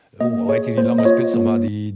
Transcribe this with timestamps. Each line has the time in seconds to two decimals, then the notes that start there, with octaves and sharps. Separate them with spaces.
0.20 A#3 D#5
0.49 G#4 C#5
0.77 A#3 C5
0.98 D#5
1.05 F4 C#5
1.34 A#3